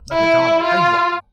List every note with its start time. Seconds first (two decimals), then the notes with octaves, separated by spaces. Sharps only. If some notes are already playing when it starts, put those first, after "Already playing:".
0.12 E4
0.63 F4